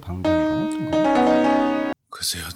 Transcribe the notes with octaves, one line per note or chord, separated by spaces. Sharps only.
D#4
D#4
C#4
B3
D#4
C#4